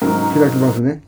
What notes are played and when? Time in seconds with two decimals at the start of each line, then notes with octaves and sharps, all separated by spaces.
0.02 G#2 F#3 D#4 A#4